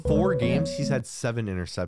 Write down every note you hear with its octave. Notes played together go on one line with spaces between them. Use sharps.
C#2 C#3 G#3 B4
C#5
B4
F2 F3 G#3 B3 C#5
D#3 G#3 B3